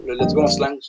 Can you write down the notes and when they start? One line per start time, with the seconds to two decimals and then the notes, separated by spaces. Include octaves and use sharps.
0.19 F2 D3 G3 A#3 D#5 G5
0.40 D5 F5